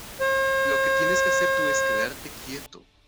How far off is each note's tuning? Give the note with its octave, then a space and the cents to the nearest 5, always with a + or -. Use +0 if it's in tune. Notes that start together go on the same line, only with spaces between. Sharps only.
C5 +45